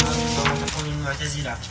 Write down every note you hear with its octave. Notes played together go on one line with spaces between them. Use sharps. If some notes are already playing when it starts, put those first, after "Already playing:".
Already playing: D#3 A#3 B3
A#3
G#4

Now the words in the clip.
كما تقول المعتزلة.